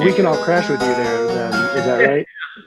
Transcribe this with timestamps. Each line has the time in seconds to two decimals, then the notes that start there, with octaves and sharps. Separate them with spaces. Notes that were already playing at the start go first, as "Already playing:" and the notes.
Already playing: B3
0.09 D#4
0.32 G#3
0.56 G#3
0.80 B2 D#5 F#5
1.04 A#3
1.28 F#3
1.52 F#3 F5 G#5
1.77 C#4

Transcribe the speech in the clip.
we can all crash with you there. Then is that right?